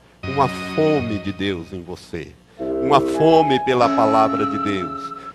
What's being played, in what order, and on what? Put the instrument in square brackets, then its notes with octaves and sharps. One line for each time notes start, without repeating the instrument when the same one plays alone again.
[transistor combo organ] F#2 D#5
[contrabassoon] C2 [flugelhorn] E5
[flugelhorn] G#5
[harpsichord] C#3 A3 [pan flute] E6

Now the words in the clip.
uma fome de Deus em você, uma fome pela palavra de Deus,